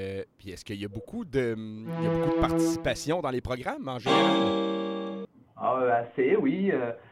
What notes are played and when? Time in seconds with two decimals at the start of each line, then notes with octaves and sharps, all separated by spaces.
1.84 E3
4.06 G3 A#3 C#4 E4 C5 C#5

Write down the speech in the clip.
puis est-ce qu'il y a beaucoup de il y a beaucoup de participation dans les programmes en général? Ah, assez, oui.